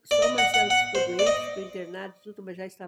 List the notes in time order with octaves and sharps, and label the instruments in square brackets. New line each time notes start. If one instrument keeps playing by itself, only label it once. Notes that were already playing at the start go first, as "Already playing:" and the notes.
[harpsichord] D5
D#5
F#5
F#5
F#5
C5
D5
D#5